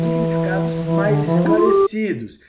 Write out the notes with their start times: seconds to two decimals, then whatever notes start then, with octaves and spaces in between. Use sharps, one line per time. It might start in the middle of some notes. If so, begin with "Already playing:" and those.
Already playing: E3
0.85 E3
1.05 D3
1.26 E3
1.35 F3
1.45 E4
1.56 F4
1.66 G4